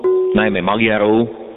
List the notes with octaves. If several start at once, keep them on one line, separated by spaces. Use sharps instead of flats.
F#4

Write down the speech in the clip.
najmä maliarov,